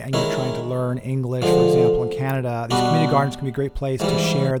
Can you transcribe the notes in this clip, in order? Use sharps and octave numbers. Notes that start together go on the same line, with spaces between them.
D#3 G#3 C#4 E4
D3 F3 G#3
B2 G3 B3 D4 F#4
G#2 E3 G3